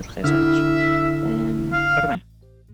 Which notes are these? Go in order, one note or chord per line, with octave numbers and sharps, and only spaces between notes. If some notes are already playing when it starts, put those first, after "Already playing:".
D3 E4 E5 F6
F5